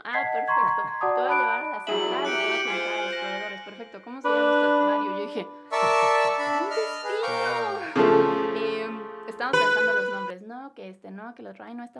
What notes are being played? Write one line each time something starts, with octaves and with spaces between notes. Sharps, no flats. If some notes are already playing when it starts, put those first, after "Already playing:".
D#5 F#5 A5 G#6 B6 C7
A#5 C6 C#6 G#6
F#4 D5 F#5 A5 D6 D#6
A5 B5 F#6 D7
F#3 G3 E4 G#4 E5 F#7
G4 F#6 C#7 D7
F4 C5 G#5
A#6
D4 B4
A#4 D5 E5 A5 C#6 E6
D4 B5
D#5 F6
G#4 B4
A#4 F5 G5 A#5 C#6 D6
C#3 F3 A3
B4